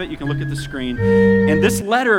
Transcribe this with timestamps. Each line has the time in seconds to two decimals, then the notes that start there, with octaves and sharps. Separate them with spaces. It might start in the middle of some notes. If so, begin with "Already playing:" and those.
0.23 C#3 D#4 G#6
0.58 G6
0.98 G#2 G3 A#4
1.41 G#2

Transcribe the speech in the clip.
it, you can look at the screen. And this letter